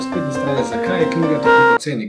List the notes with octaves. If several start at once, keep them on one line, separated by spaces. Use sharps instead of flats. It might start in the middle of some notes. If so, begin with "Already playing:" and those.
Already playing: C4 C5
D4 D5
C4 C5
G#4
A#3 A#4
A#3 A#4
C4 C5
C4 C5
D4 D5
C4 A#4 C5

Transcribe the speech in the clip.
spletni strani, zakaj je knjiga tako poceni.